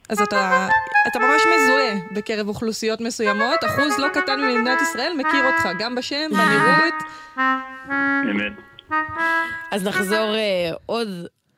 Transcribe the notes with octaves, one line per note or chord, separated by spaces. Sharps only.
G#4
C5
C5
A5
G#5
A4
C5
C#5
E5
D#5
C#5
G#4
F#4
F#4
G#4
A4
A4
E4
D#4
E4
D#4
C#4
D#4
C4
C#4
D#4
E4
F#4
E4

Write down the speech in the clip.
אז אתה, אתה ממש מזוהה בקרב אוכלוסיות מסוימות, אחוז לא קטן ממדינת ישראל מכיר אותך, גם בשם, בנראות. אמת. אז נחזור אה, עוד